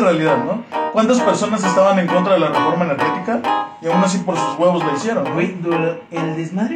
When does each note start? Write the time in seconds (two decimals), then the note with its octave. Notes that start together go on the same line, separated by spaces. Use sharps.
0.27 B2 G3 A#3 D#4
0.72 B2 G3 A#3 D#4
1.17 B2 G3 A#3 D#4
1.63 F#3 B3 D4 F#4
2.08 F#3 B3 D4 F#4
2.53 F#3 B3 D4 F#4
2.99 F#3 B3 D4 F#4
3.44 G3 C4 D#4 G#4
3.90 G3 C4 D#4 G#4
4.35 G3 C4 D#4 G#4
4.80 G3 C4 D#4 G#4
5.25 D#3 G#3 C#4
5.71 D#3 G#3 C#4
6.16 D#3 G#3 C#4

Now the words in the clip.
realidad, ¿no? ¿Cuántas personas estaban en contra de la reforma energética y aún así por sus huevos la hicieron? ¿no? Güey, el desmadre